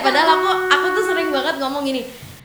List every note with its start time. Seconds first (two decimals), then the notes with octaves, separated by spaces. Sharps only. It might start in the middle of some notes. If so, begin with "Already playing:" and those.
0.04 G4
0.11 F#4
0.19 F4
0.26 F#4